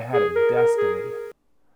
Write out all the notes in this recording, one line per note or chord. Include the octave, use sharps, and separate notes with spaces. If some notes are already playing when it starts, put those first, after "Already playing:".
G#4
A#4
A#4
G#4